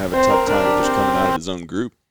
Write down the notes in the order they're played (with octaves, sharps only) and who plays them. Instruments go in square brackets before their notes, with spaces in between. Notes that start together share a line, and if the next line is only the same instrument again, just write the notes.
[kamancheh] C4 [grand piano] C5
[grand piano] A#4
[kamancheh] D4 [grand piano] A#4
[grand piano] G4
[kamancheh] C4